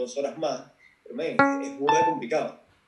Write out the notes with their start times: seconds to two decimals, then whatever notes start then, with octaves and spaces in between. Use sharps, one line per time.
1.39 C#4
1.89 A5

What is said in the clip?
dos horas más, pero men, es burda complicado.